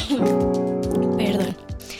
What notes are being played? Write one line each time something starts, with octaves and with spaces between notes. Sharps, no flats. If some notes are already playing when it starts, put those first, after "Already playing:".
B2 F#3 C#4 G#4
B2 F#3 C#4 G#4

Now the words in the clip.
perdón.